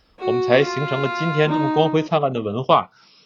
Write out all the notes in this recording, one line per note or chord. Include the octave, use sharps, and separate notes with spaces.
F#4
F4
D#4